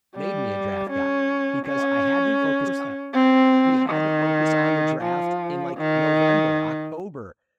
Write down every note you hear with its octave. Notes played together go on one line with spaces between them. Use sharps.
G3
C#4
C#4
C4
D#3
F3
D#3